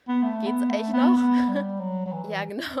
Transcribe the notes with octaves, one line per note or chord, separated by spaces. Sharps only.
B3
A3
B3
A3
B3
B3
G3
F#3
F#3
E3